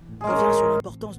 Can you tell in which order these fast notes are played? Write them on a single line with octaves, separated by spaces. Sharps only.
G#4 G#3 A#4 C#4